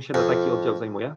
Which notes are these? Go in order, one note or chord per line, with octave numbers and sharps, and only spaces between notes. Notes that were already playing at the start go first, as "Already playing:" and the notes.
F2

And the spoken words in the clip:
się na taki oddział zajmuje?